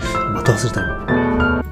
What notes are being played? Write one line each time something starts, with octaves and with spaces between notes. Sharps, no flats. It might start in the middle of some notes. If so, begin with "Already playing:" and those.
Already playing: A2 F3 C4 E4 F6
E6
A6
G6
E2 B2 A3 A6
F6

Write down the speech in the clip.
また忘れた今。